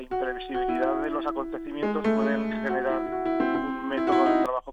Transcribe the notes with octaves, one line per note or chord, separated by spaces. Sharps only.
F#4
F#4
E4
E4
G#3
A3
F#4
E4
E4
F#4
E4
C4
C4
E4
F#4
E4
D#4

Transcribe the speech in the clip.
imprevisibilidad de los acontecimientos pueden generar un método de trabajo